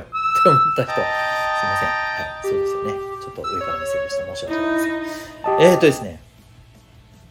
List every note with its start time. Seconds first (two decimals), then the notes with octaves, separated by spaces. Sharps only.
0.15 E6
0.88 D#5 G5 A5 A#5
2.44 G4
3.44 E6
3.61 C#5
4.48 D#4 E4
5.44 G4 D#5 A5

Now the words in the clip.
って思った人、すいません。はい、そうですよね。ちょっと上から目線でした。申し訳ありません。えーとですね、